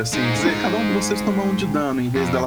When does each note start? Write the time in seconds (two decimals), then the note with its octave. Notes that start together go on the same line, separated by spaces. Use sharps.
0.13 G#3 D#4
2.15 F2